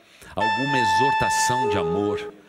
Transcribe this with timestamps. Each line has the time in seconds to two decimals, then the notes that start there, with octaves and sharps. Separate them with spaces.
0.40 A5
1.62 G#4